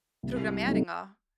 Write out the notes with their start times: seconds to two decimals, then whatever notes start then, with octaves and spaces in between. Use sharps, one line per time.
0.23 C2
0.65 C3 F#3 A3 D#4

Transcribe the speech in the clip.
Programmeringa